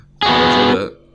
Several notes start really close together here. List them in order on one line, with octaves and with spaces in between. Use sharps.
G#4 F#4 B3